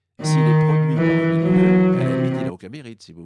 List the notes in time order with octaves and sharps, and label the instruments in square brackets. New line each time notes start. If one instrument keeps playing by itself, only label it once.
[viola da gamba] D#3
E3
F#3
C3